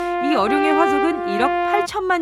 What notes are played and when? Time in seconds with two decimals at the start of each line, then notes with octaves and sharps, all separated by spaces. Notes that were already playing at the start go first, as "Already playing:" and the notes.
Already playing: F4
0.47 G4
1.11 F4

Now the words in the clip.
이 어룡의 화석은 1억 8천만